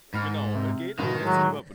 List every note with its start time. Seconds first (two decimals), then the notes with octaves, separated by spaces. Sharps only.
0.14 G#2 B5 F6
0.55 C3
0.99 G1 B2 D#3
1.20 A2 F#3 G#3 F#4